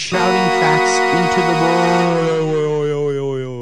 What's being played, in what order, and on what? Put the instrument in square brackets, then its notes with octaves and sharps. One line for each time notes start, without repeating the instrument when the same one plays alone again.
[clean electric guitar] F#3 [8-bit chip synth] A#3 F#4 D#6 [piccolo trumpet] B5